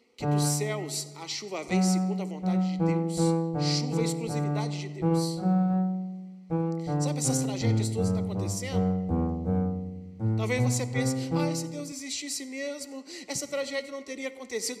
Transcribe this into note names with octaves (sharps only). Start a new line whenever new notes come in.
D3
F#3
F#3
E3
E3
D3
E3
D3
E3
F#3
E3
D3
C3
A2
F#2
G2
F#2
E2
F#2
A2
B2
C3
E3